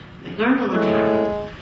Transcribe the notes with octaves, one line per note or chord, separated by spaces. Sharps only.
A2 G#3